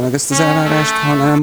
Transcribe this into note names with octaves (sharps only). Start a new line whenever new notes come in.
C#4
A3